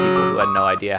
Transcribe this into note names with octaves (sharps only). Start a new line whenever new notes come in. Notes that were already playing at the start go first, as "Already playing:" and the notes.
Already playing: C#3 F#3
D6 E6
C#6 D#6
D#6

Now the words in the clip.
people who had no idea